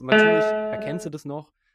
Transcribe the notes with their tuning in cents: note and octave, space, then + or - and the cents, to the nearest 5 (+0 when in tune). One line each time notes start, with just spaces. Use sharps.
A3 -45